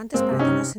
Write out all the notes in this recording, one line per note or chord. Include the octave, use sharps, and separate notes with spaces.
G#3 A#3 C4
C3
C#4 D#4
C3